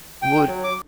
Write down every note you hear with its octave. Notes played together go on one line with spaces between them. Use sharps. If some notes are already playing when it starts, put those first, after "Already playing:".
G5
F#3
D6